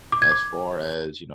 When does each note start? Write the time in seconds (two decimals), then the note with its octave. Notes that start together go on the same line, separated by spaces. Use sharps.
0.12 D6
0.22 G#6
0.31 D6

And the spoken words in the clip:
as far as you know.